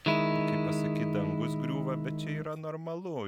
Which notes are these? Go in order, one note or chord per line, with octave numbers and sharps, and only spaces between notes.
D#3 G#3 E4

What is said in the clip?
kaip pasakyti, dangus griūva, bet čia yra normalu.